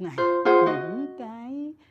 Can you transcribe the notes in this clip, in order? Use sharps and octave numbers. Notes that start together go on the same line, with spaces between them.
F4 C5
F4 G#4 C5 F#5
F#4 D#5